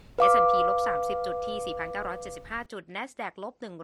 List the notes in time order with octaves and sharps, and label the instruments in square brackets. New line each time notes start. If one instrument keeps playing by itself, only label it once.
[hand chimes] B4 F5 D6